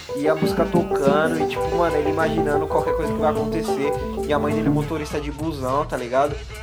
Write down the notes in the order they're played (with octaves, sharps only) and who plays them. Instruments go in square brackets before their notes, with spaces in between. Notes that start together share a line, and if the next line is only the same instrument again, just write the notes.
[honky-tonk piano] B4
G4
G3
G3
G3
G4
G3
B3
G4
B4
G4
B4
G4
A3
G4
G4
B4
B4
A3
A3
A3
A3
G4
B4
A3
G4
A3
A3
D3